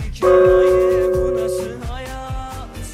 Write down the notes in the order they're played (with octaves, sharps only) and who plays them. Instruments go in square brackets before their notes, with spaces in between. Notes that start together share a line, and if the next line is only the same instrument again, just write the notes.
[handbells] F#4 C5 C#5 D#6